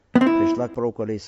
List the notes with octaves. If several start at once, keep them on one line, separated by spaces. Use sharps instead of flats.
B3
C4
E4